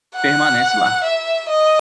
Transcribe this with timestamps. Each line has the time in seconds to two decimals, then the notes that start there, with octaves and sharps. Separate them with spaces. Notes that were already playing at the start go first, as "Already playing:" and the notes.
0.16 F#5
1.04 E5
1.49 D#5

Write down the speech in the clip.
permanece lá.